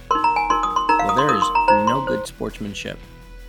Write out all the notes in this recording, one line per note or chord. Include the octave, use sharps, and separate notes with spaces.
D#4 A#4 C6
A#5
G#5
D#4 A#4 C6
D#6
C6
D#4 A#4 A#5
F5
D#6
C6
D#4 A#4 D#6
C6
A#5
D#4 C5 A#5
C6
C5